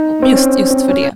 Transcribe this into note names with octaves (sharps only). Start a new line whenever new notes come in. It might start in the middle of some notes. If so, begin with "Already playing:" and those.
Already playing: D#4
C4
C#4
C4
C#4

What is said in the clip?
Just, just för det.